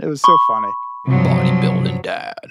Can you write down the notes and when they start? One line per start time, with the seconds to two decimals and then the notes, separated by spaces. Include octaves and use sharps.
0.24 B5 C#6
1.07 G2 C3 F3 F#3